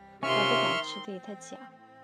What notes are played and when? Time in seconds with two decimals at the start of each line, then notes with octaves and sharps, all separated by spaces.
0.23 C3 D#3 C#4 F4 E5 C6 C#6 F6